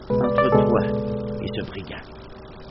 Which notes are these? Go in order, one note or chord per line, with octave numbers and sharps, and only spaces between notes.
C#2 B2 G#3 B4
D5
D5
C#2 B2 G#3 A4